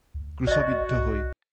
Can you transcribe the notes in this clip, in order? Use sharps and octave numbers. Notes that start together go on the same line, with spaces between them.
D2
A1 F#4 D5 D#5
C2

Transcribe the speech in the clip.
ক্ৰুচবিদ্ধ হৈ